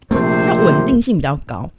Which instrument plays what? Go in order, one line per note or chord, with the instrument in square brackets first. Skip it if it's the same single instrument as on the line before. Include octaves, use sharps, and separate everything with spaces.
[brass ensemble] A#1 C3 C5 [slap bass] A3 C4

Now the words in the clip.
比较稳定性比较高。